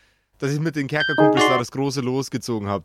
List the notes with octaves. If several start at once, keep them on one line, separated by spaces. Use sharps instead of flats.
G6
D#4 G#4
F#4 D5 C6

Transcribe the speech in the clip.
dass ich mit den Kerkerkumpels da das große losgezogen habe.